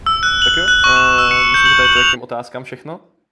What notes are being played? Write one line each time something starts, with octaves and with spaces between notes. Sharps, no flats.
E6
F#6
F#7
F#6
C#6
E7
E6
C#7
G6
F#7
F#7
F7